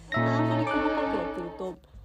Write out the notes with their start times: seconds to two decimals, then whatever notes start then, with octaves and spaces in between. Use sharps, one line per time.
0.12 A#2 C#4 D#4 A4 E5 A#6
0.67 D6 F#6